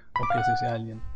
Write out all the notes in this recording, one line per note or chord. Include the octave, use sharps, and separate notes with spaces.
B5
D6
F5
F#5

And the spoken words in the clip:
o qué es ese alguien.